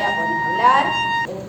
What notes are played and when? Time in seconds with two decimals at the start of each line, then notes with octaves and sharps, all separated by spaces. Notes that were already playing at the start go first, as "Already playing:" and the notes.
Already playing: A#5
0.84 A#5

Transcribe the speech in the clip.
a poner a hablar,